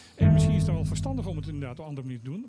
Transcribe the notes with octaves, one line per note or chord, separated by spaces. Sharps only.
G1 F2 D#3 A3